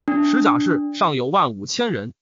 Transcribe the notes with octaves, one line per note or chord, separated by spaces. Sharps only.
D4